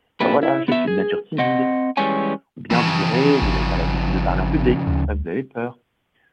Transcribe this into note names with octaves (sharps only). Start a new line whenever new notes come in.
A#2 D4 E4 G4 B4
E4
B3 E5
G#4
C4 D#5 F#5
E3 G3 G#3 C#4 C#5 G#5
F2 C#3 E3
G#1
D2